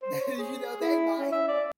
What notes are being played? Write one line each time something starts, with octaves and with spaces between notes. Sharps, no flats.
C5
C#5
G#4
E4
C#4
E5
D5